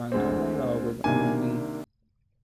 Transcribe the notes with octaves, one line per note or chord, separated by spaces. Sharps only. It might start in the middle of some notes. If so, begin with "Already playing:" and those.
D2 D3 G#3 C4
C2 C3 D#3 A#3 D4 G#5